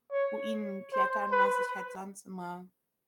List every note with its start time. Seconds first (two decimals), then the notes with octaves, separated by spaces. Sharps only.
0.11 C#5
0.92 C5
1.31 B4